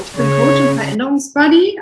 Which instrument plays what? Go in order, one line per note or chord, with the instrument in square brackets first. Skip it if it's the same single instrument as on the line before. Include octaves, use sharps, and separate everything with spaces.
[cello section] C#3 [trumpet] C#5